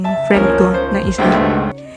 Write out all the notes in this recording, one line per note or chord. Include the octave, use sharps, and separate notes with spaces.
E5 A5
F3 C#4 A#4 G#5
C5
C#2 G2 B2 A3 C5 G5